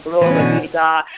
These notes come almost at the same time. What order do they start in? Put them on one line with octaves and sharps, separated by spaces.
E3 B3 C#4 D3 B2